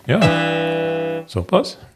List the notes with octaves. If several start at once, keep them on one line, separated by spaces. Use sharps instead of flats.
G2 E3 E5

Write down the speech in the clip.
ja. Såpass?